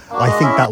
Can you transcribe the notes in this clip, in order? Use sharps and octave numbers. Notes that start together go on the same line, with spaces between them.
A#3 D4 F#4
G#3 D#5
C#4 E4 E5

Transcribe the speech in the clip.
I think that